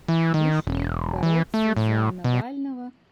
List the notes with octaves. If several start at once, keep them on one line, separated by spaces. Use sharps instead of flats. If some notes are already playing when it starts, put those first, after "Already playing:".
E3
D#3
E1
E3
A3
A2
B2